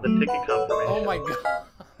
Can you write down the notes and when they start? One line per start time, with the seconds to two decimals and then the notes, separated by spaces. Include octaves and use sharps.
0.05 F#3 A3
0.27 B4 F#5 B5
0.48 A4 B4 C#5 F#5 E6
0.69 A4 D5 D#5 C6 C#6
1.24 B4 D6 G#6
1.45 D#5 F5 G#5 F6 B6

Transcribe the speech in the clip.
the ticket confirmation. Oh my god.